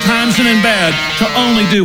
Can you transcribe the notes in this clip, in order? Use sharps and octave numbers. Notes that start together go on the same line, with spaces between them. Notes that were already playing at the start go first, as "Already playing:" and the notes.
Already playing: D#3
F3
D#3
D#3
D3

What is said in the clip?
times and in bad to only do